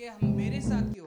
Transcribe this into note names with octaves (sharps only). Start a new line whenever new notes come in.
E2 C3 G3 G#3
B1 A#2 C#3 G#3